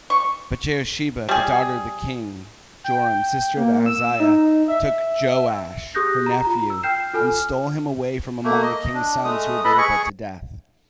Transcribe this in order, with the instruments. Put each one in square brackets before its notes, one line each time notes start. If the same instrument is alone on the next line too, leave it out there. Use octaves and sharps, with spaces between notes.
[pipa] C#6
G3 G#4
[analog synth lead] G5
A#3
E6
D#4
E5
[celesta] G4 G#4 D#6 F#6 G6 A#6
A#5
F4 A#5
E6
G5 F6 G6 C7 E7
F4 A4 G#5 F6
[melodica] A3 A#3
D#5
D4
G#3 A3 D#6
A4 B4 D#5 B5
G#4 C#6